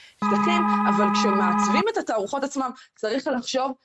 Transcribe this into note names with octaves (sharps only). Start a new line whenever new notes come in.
G#3 G#5 B5 D#6